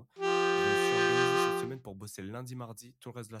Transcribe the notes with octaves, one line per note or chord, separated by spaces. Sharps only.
F3 G4